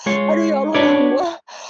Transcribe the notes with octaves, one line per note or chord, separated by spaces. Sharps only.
G#3 F4 C#5
D4 F#4 B4 C#5 D5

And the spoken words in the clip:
Aduh ya Allah rahang gua.